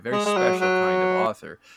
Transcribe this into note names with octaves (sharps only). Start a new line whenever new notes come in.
G#3
G#3
F#3
F#3